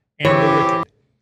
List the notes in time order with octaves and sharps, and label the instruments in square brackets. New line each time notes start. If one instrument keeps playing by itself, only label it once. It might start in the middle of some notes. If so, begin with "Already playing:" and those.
[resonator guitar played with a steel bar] E3 [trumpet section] C4 G4 [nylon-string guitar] C#5